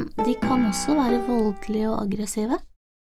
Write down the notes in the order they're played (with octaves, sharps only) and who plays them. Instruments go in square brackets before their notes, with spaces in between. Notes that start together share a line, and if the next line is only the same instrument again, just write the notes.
[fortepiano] A4
B1
G4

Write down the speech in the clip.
de kan også være voldelige og aggressive.